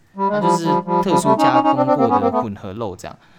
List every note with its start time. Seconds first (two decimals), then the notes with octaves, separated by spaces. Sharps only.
0.17 G3
0.28 G#3
0.39 F3 G3
0.63 F3 G3
0.84 F3 G3
1.07 F3 G3
1.22 G3 A3
1.38 C#4 D#4
1.52 C#4 D#4
1.63 C#4 D#4
1.75 C4 D4
1.86 C4 D4
1.97 A#3 C4
2.09 B3 C#4
2.20 A#3 C4
2.31 A3 B3